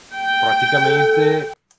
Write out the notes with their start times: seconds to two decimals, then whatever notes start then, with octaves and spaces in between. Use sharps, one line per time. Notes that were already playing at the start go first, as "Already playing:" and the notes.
0.14 G5
0.83 A4